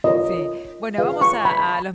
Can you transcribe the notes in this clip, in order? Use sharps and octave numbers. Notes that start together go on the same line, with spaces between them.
F4 A#4 C#5 D#5
F4 G#4 B4 F5
C#6
B5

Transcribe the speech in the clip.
Sí. Bueno, vamos a, los